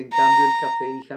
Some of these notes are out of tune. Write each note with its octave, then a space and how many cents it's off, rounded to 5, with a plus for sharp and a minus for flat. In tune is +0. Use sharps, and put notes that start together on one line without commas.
A#5 -10